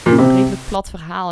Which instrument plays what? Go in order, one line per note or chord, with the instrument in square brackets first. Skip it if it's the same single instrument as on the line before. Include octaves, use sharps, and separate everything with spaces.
[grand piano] A#2
C#3
C3